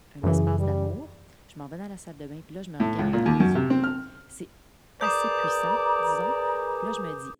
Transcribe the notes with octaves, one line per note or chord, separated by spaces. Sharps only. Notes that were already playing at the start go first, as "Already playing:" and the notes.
F#2 C#3 E3 G#4
G3
A2
C#2
A#2
D#2
F#2
C3
C4
F6
G#4 A#4 B4 D5 A#5 D6 D#6 G6